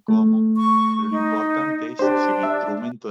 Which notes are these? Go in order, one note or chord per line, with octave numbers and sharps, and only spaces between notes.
A3
C#6
D#4
D4 G4 C5
E5